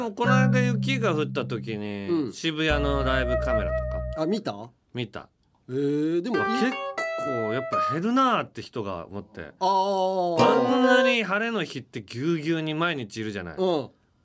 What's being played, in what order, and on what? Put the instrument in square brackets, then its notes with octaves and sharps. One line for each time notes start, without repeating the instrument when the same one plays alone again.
[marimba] C3 G3 C#5 C#6 F#6 G6
[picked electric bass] B1 [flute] D#5
[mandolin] G4
C#5
E5
D#5
[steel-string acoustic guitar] B3 C4 A#5 [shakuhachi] A#4
[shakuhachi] C#4
C5